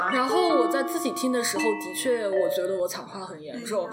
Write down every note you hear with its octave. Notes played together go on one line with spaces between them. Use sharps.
A6 C#7 F#7
A4 G#5
E4 F4 F5 C#6 D6
D#4 A#5 B6 E7
C#5 D5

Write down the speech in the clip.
然后我在自己听的时候，的确我觉得我抢话很严重。